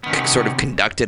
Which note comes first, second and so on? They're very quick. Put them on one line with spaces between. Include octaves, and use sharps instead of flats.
B3 D#3 C#4 C3